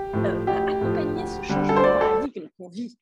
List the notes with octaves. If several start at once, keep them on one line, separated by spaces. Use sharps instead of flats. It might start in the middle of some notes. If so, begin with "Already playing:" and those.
Already playing: G4
A2 F3
A1 G4
A2 F3
D2
D3 G3
A4
C5
D2 D5
A4